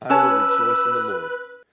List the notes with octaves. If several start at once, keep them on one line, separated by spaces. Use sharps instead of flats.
C#4 B4 C#5 A5 E6 F#6